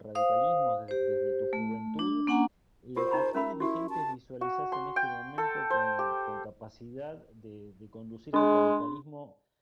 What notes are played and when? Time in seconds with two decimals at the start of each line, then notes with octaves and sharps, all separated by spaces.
0.15 C5 F5 D#6
0.88 G4 C5
1.53 A3
1.99 D4
2.27 A#3 C#4 D4 F#5 G#5 A#5
2.96 F4 G4 A#4 C5
3.11 D#4 A#5 B5
3.34 C#4 A#4 E5 B5
3.60 E4 F#4 G4
3.90 A5
4.41 F#4
4.72 C6
4.96 G5
5.38 A4
5.70 C5
5.99 G4
8.34 G#3 D4 C6